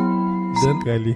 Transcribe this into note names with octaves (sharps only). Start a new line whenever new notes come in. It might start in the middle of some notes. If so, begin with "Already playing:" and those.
Already playing: F#3 B3 E4 B5
A#5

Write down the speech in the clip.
Dan- Scully?